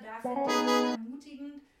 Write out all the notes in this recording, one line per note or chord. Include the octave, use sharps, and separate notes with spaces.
B3
C#4
B3 D#4 G#4 B4
G#4 B4